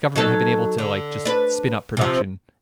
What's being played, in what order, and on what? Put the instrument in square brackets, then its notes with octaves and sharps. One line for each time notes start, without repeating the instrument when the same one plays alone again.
[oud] F#3 D#4 A4
D3
D4 B4
C3 F3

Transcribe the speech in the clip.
government, have been able to like just spin up production